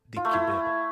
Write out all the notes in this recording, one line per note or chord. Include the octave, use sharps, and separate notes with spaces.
F4
A3
E4